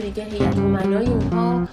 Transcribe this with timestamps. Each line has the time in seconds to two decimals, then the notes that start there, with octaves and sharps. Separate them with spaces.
0.40 F2 G#2 C3
0.53 G2 C#3 G3
0.80 F#3 G3
1.06 E1 B1 F#2
1.32 F3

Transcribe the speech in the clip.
دیگه هیئت امنای اونها